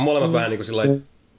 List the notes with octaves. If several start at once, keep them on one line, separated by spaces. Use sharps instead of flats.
E3
C#3